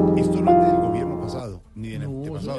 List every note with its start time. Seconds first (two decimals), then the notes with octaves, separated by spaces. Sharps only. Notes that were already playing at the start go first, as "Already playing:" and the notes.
Already playing: F2 D#3 G3 G#4
0.47 F4 F5